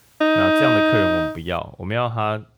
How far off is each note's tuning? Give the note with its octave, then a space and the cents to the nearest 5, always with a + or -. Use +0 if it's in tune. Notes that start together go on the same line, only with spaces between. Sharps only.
D#4 +15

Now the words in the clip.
那这样的客人我们不要，我们要他